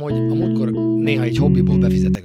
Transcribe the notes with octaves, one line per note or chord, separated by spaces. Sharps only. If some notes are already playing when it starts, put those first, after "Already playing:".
B2 A3 E4
B2 A3 E4
B2 A3 E4
B2 A3 E4
D2 C#3 F#3
D2 C#3 F#3